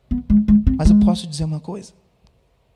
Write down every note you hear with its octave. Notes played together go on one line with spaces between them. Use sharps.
B3
G#3
G#3
C4
G#3